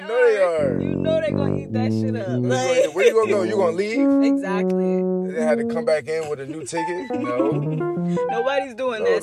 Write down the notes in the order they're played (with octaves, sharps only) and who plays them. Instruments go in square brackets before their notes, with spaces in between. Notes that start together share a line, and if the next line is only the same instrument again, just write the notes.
[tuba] F#1
G1
A2
B2
[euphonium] A2
C#4
F#3
A#3
[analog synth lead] A5
B6
B3
C#6
E4
D3
D#3
F4
F3
B4
G5
G5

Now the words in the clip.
you know they are. You know they gonna eat that shit up. You know Like- Where you gonna go? You gonna leave? exactly. And then had to come back in with a new ticket? No. Nobody's doing No, that.